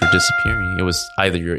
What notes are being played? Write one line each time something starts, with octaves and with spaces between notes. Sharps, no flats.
F5